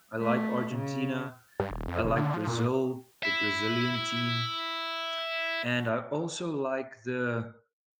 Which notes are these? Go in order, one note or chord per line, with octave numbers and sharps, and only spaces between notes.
A3
C#3
G2
D#1
F2
F1
D3
F3
A#2
E4 E5